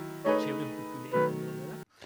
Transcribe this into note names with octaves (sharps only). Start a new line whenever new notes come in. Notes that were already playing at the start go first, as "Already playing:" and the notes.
Already playing: D#3 F#3 E4
A3 D#4 G#4 B4 C#5
D#3 F#3 A3 B4